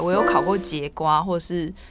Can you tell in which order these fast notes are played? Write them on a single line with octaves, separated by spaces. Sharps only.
C#4 B4 D5 F4 E4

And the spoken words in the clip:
我有烤过节瓜，或者是。